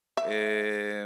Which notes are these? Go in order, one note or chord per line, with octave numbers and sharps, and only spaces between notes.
E5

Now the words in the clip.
אה,